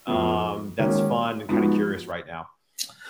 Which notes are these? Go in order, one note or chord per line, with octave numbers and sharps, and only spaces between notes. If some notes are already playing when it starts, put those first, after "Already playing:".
F2 F3 B3 F#4
G#2 D#3 A#3 C#4 F#4
G#2 F3 B3 F#4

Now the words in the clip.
Um, that's fun and kind of curious right now.